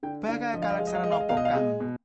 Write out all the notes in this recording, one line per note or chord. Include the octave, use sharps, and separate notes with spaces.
D3 G5
D3 F5
F3 D#5
F5
D#5
G#3 F5
D#5
F5
G#3 D#5
F5
D#5
B2 F5
D#5
F5
G#3 D#5
B2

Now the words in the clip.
bakal kalaksanan apa kang